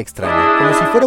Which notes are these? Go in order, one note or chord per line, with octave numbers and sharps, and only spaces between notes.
D4 E4 G#4 D#5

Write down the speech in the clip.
extraño, como si fuera